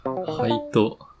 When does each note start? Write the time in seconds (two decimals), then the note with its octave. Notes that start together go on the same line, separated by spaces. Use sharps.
0.06 C3
0.17 F#3
0.28 D#3
0.39 B3
0.50 D4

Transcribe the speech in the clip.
ハイト、